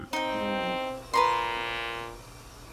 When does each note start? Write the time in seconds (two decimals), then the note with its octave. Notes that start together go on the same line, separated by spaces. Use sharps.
0.13 C4 D#4 G5
1.13 A#2 B4 A#5 C6